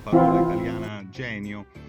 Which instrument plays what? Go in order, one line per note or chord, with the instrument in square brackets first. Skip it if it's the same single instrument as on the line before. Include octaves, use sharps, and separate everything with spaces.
[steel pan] E3 C4 E4 F4